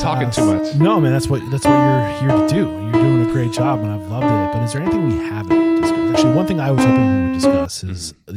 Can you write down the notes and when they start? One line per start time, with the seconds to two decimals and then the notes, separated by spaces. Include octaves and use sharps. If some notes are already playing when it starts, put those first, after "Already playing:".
Already playing: D4
0.37 D#4
0.80 E4
1.65 D4
2.29 D#4
2.93 E4
3.57 D#4
4.21 D4
4.86 E4
5.50 E4
5.83 E4
6.14 D#4
6.78 C4
7.43 C#4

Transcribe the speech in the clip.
Talking too much. No, man, that's what that's what you're here to do. And you're doing a great job and I've loved it. But is there anything we haven't discussed? Actually, one thing I was hoping we would discuss is Mm-hmm.